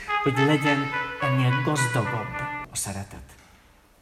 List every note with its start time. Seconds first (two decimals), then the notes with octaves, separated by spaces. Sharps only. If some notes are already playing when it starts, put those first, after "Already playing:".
0.09 G#4
0.36 A4
0.65 A4
0.93 B4
1.21 C#5
1.49 B4
1.77 B4
2.05 D4
2.33 D4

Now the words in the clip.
hogy legyen ennél gazdagabb a szeretet.